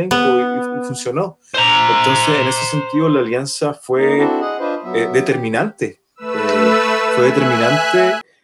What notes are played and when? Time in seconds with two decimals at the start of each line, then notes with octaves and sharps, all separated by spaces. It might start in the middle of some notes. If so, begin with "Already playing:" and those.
0.11 B3
1.54 C5 A#5
3.97 A#3 D#4
4.17 C4 D4 E4 F#4 A4
4.41 G#4 D#5 F#5
4.60 D4 F4 B4 C5 D#5
4.83 F#3 B3 E5
5.30 G4
6.16 A3 B4 E6
7.18 E5 G#5 F#6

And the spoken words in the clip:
EMPO y funcionó. Entonces, en ese sentido, la alianza fue eh, determinante, eh, fue determinante